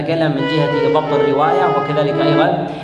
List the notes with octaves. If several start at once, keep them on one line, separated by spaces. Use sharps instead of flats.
B4
A#4
A4
G#4
E4